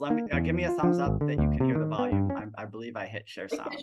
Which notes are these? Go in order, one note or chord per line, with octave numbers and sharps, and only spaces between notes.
A#3
E2
F4
F3
G#1
D3
D2
C3
D#3
B3
G2
C#4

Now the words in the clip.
Let me uh, give me a thumbs up that you can hear the volume. I, I believe i hit share sound.